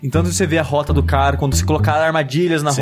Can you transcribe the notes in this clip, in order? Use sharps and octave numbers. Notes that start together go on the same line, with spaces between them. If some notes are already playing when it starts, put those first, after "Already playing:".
F#2
E2
E2
F#2
G#2